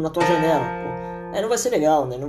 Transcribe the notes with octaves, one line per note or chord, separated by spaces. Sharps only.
F3 A#4 A5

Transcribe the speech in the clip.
na tua janela, pô. É, não vai ser legal, né? Não